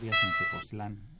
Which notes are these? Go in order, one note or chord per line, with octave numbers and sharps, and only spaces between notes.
E5